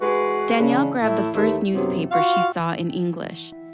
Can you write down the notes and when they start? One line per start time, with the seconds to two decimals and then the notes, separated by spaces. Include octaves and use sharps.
0.01 G#3 F#4 B4
0.59 C#3 G#3 D4
1.01 A2 E4 E5
1.34 D#2 A3 E5
1.73 F#2 C3 F#3 B3
2.12 F4 F#4 F5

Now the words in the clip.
Danielle grabbed the first newspaper she saw in English.